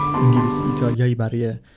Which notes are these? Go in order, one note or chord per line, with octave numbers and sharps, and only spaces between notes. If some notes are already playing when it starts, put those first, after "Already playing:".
Already playing: D3 B5 D6
G3 B3 A5 C6
A5 C6
D3